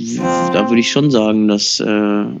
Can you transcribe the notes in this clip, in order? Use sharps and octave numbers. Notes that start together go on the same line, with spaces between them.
F3 C4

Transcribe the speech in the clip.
da würde ich schon sagen, dass, äh,